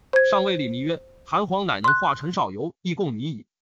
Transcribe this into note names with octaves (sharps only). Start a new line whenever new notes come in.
C5 G#6
C6 F#6